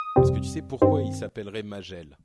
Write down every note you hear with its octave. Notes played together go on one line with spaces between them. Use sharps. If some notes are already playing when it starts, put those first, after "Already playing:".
Already playing: D#6
G1 F2 C3 G3 C4
G2 D#3 C4